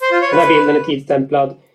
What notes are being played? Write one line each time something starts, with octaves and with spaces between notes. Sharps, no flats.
C5
F4
C#5
B4